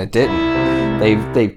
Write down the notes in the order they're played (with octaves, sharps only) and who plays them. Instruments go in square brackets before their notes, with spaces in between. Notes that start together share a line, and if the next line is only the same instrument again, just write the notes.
[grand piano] C2 [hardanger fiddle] E4
[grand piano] C3 G3 C4